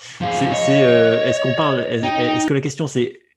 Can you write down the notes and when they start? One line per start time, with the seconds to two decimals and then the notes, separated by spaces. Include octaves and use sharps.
0.21 F3 G#4 F5
0.51 C#5 D#5
2.03 D#4 G5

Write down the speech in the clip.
c'est c'est, heu, est-ce qu'on parle est est-ce que la question c'est: